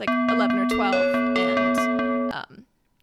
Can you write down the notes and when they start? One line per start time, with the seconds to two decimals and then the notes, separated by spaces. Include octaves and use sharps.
0.07 B3
0.29 B3
0.50 B3
0.71 A4
0.93 C#5
1.14 B3
1.36 A4
1.57 B3
1.78 B3
1.99 B3